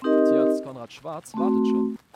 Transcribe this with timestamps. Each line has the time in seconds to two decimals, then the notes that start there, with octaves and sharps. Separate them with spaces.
0.02 C4 D#4 G4 A#4 D#5
1.34 A3 C4 F#4